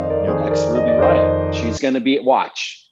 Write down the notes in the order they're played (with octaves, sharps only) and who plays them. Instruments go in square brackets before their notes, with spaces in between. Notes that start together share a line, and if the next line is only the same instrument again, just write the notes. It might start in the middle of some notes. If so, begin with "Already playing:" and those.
Already playing: [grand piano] F2 D#3 C5 D5 D#5 F5
A#4 D5
F2 D#3 G#4 C5
A#4 D5
D#5
D5
F2 D#3 C5 D#5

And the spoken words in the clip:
Yep. ex Ruby Riot. She's going to be at watch.